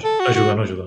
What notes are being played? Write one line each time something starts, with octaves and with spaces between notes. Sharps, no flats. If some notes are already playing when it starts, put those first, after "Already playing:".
A4
F#4
F#4